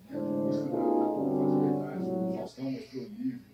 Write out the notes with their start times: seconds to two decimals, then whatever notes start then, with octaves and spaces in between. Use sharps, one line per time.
0.12 E2 A2 D3 G#3 D4 C5
0.70 B2 A3 C#4 D#4 F4 G#4
1.15 G2 D3 G3 C4 C#4 F#4
1.94 C#2 A2 C3 F#3